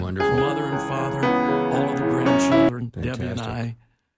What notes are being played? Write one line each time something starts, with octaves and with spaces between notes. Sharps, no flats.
C#2 G#4
G#4
C#3 E3
C#2
C#3 E3
C#2 B3
C#3 E3
C#2
C#3 E3
F#2 C#4
E3 E4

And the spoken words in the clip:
Wonderful. Mother and father, all of the grandchildren, Debbie and I.